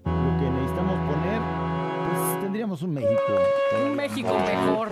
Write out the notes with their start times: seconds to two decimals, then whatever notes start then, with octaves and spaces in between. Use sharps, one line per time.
0.06 E2 C#3 E3 F#3
3.03 C#5
4.23 F#2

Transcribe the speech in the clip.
lo que necesitamos poner, pues tendríamos un México. todavía México mejor.